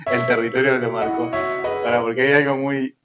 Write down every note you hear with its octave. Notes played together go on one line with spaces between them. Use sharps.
A#4 C#5 E5
A#4
G#4
F#4
E4 D#5 F#5
F#4 C#5 E5
G#4 B4 D#5
B4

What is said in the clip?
El territorio lo marcó. Para, porque hay algo muy.